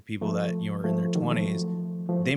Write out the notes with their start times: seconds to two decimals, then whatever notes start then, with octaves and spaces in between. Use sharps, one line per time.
0.21 F3 A3
0.84 F3 A3
1.15 D#3 F#3
1.31 F3 A3
2.09 F3 A3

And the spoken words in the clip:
people that you know are in their twenties, they